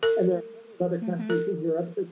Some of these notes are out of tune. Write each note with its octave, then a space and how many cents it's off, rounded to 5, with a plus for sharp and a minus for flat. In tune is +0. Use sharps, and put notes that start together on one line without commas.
A#4 -40
A#4 -45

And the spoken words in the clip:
and there other mm-hmm. countries in Europe that